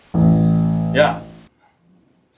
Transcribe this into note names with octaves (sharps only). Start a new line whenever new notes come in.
A1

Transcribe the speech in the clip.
Ja.